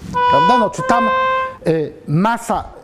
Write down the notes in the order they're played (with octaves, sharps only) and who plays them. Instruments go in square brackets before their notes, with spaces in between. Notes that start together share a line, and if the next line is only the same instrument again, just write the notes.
[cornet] B4
C5